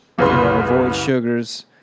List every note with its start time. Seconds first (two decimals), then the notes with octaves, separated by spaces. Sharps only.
0.18 F#1 C2 C#3 B4 B5 C6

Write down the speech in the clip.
You know, avoid sugars.